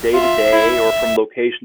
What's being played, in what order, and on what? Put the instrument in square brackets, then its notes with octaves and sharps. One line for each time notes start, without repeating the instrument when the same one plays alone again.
[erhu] F4 [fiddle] E5
[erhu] E4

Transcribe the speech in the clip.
day to day or from location